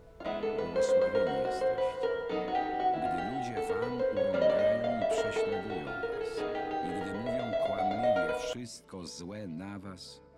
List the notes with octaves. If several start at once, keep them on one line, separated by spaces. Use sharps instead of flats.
F4
E3 G#3 B3 D4 E4
A4
B4
C5
C5
C5
A#4
F#4
F#4
C5
B4
A#4
F#3 B3 D#4 A4
F#4
G4
F#4
E4
F4
G4
F#4
A4
A#4
B4
C5
C#5
G3 A#3 D4 D5
D#5
D5
D#5
F5
E5
A4
A#4
A4
G4
F#4
F4
A#4
G#4
A4
D#3 F#3 B3 D#4 G#4
G4
G4
G#4
A#4
B4
E5
F5
E5
F5
F#5
F5
D#5
A#4
B4